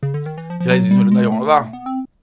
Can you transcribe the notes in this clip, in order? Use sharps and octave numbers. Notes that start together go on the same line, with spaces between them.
C#3
D3
D#3
E3
F3
F3
F#3
G3
G#3
A3
B3
C4